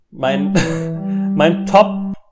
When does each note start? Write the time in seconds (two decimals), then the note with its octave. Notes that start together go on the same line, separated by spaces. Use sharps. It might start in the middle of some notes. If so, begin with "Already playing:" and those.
0.22 G3
0.60 E3
0.97 G3
1.71 G3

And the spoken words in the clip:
mein, mein Top,